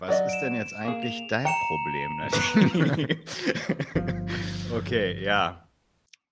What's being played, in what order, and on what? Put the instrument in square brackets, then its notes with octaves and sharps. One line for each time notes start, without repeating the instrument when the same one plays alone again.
[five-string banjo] F#3 D5 D#5
[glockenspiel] D7 E7
[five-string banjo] A#3 G#4
[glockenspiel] F7
[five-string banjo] G5 [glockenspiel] A#5 C#7 E7
[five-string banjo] B3 B4
[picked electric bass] G1 F3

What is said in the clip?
Was ist denn jetzt eigentlich dein Problem, Nadine? okay, ja.